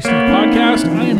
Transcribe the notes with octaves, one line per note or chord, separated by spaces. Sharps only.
A#3 B3 C#5
C4 C#4 D#4
E4
E3 F3 D4